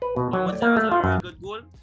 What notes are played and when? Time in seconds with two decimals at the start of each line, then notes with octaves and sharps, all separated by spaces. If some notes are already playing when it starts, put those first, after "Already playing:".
0.02 B4
0.16 B2
0.33 F#3
0.48 D5
0.62 A#3
0.77 A3
0.92 F4
1.04 F#2